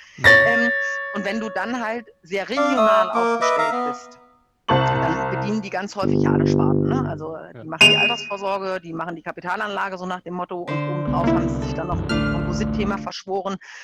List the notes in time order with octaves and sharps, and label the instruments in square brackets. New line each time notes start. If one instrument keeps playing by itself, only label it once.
[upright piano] C#5 A6 A#6
[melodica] D4 D5 F5
A3 D#6 E6
A#3 D6
B4 D#5 E5 D6
E5 F5 A#5
B3
[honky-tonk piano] C2 C5 A5 C#6 F#7
[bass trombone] G1
[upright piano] D#7 F7
[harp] D3 C5
[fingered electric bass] C2 B3
[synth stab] A#3 E4
[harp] A4
[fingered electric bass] C2 F#2 E3
[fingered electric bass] A1 D2 [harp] A3 D4 F4 [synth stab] F6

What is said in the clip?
Mhm. Ähm, und wenn du dann halt sehr regional aufgestellt bist, Mhm. dann bedienen die ganz häufig ja alle Sparten. Ne? Also ja. die machen die Altersvorsorge, die machen die Kapitalanlage so nach dem Motto und obendrauf haben sie sich dann noch dem Kompositthema verschworen